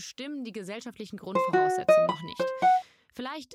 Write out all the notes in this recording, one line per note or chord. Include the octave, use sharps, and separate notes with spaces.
C5
F#4
D#5
B5
C5
F#5